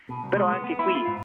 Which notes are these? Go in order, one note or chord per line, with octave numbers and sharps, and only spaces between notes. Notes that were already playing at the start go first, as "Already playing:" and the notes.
B2
C2
G#3
B3
B3
E4
F4
G#2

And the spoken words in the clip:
Però anche qui